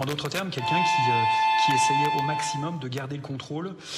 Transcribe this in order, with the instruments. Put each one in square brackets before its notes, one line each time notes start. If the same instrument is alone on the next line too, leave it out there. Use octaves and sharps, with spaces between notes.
[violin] F4 A5